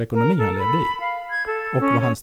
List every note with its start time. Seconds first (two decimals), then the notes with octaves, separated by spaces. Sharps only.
0.14 A#4
0.38 A4
0.59 B5
1.00 F5
1.30 G#6
1.46 A4
1.80 C#4
2.00 C#5